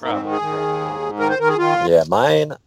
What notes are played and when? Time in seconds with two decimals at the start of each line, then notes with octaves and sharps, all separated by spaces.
0.02 G#2 A#3
0.13 C4
0.22 D#3
0.31 G#4
0.41 D#3
0.61 D#2
0.81 G#2
1.00 G#2
1.19 D#3 A#4
1.30 C5
1.39 D#3 A#4
1.48 G#4
1.58 D#3 F4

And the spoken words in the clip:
Probably, probably. Yeah, mine.